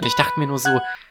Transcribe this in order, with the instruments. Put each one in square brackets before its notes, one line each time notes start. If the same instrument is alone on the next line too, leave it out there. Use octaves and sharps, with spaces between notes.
[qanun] B4
[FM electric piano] F#5 F#6 G#6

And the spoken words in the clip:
Und ich dachte mir nur so,